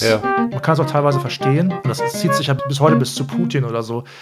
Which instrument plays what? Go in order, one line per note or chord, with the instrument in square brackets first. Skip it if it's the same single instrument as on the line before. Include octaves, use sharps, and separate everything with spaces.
[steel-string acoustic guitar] C4
[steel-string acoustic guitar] C4 [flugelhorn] G4
[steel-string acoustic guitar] A#3
G3
F3
[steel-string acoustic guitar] F3 [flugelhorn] D#4
[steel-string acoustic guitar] G3
[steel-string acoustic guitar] F3 [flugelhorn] F4
[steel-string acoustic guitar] F3
[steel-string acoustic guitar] G#3 [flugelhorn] G4
[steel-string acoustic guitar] G3
[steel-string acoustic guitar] F3 [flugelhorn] G4
[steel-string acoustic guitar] F3
[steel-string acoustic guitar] G3 [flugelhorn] A#4
[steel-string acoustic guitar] G#3
[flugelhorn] C#5
C#5
[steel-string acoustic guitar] A#3 [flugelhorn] C#5
[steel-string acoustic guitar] C4
A#3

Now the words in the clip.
Ja. Man kann es auch teilweise verstehen. Und das zieht sich ja bis heute bis zu Putin oder so.